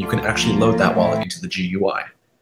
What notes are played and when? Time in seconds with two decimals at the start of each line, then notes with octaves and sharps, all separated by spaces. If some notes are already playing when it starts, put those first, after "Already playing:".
Already playing: D2 D3 A3 D4 F4
0.34 F3 A#3 F4
0.92 A2 E3 A3 C4 E4